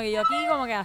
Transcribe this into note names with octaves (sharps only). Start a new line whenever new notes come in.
B5
E6
F5